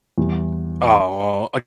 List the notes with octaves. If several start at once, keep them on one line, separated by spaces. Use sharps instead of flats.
E2 E3 G3